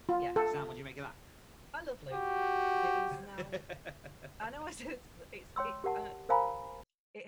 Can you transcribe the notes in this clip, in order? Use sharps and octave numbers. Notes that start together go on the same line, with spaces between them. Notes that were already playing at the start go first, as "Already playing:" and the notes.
F4
A4
F#4 G4
C#5 G5 C6 E6
G4 A#4 F#5 A5
A#4 C5 F5 G#5 A#5 B5